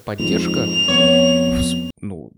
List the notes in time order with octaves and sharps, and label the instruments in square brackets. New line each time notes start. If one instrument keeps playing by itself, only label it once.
[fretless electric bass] F2 G#2 [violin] F7
[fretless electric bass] F2 B3 [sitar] C#5